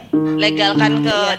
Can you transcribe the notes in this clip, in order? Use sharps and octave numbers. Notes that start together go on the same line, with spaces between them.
D#3
D3